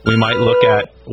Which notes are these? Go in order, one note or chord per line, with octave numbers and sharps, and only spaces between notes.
F6
B4